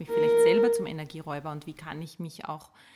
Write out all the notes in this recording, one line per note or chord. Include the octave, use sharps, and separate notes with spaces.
A#4